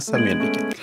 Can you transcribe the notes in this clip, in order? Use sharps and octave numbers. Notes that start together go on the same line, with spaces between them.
A3
G#3 B3 G#6 D7 F#7
A3 C#4